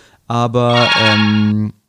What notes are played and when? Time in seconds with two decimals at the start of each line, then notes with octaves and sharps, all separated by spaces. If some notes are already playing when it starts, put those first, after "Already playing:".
0.70 C#6
0.73 A#5
0.77 F6
0.81 G#5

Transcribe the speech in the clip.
aber ähm,